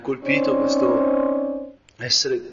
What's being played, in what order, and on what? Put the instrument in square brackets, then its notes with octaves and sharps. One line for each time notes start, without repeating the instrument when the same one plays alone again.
[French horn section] C4 C#4 D#4 C5 D5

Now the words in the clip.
colpito questo essere